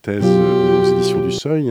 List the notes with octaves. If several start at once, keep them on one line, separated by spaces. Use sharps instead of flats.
B2 F#3 F4 G4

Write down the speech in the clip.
thèse euh, aux éditions du Seuil,